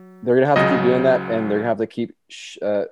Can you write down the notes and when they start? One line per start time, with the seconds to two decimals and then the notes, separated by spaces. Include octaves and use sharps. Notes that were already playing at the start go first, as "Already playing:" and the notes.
Already playing: F#3
0.56 C#2 C#3 F#3 D#5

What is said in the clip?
they're to have to keep doing that, and they're to have to keep sh- uh,